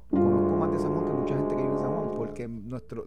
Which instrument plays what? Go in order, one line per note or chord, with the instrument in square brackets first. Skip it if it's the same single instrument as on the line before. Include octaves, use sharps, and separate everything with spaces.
[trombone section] D2 G#3 [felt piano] G2 F4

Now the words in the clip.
conozco más de San Juan que mucha gente que vive en San Juan, porque nuestro,